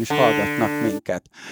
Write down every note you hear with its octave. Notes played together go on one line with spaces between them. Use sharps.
D3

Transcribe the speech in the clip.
is hallgatnak minket.